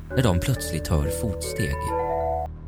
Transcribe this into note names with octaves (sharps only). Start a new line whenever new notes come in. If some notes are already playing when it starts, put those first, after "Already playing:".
D4 F#4 C#5 F#6
D4 A4 D5 A6
E4 B4 D5
F#4 A4 C#5 C#7
A6
B5
E4 B4 D5 A5
F#5
E5
F#5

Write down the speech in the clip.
när de plötsligt hör fotsteg.